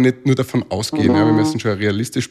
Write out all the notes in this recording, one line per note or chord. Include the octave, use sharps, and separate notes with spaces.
D#3
D3
E2
B2
D#3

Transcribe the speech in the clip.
nicht nur davon ausgehen. Ja. Wir müssen schon realistisch